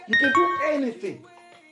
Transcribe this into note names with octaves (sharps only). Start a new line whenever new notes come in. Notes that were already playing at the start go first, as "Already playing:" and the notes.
A#6
G6
C#6